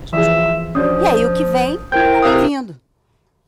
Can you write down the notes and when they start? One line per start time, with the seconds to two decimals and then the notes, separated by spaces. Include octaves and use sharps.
0.13 E3 F3 G#4 E5
0.37 F4
0.75 F3 C#4 D4 F#4 D#6 G6
1.92 E4 A#4 C5 G5 G6 G#6
2.22 C3 F5 D#6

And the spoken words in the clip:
a gente come. E aí o que vem está bem-vindo.